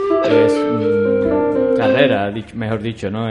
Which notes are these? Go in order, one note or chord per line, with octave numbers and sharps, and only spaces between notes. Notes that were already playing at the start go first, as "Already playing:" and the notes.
Already playing: G4
E4
C5
D4 A#4
A4
A#4
C4
E4
D4
C4
C4 C5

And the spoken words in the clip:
es mm, carrera, mejor dicho, ¿no?